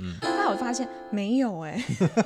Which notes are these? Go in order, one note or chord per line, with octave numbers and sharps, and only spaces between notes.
C4 D4 E4 F4 G#4 A4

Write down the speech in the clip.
嗯后来我发现没有哎、